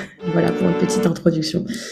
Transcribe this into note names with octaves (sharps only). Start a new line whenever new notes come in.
D3 F#3 A#3 D4 A4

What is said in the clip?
voilà pour une petite introduction.